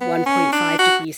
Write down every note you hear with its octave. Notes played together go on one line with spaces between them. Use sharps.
B3
C#4
D4
F#4